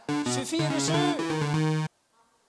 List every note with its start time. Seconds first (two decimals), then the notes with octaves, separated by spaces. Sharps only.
0.09 D3
0.26 B2
0.59 D3
0.70 C#3
0.88 D#3
0.94 D3
1.19 E3
1.30 D#3
1.41 D3
1.54 D#3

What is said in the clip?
24-7.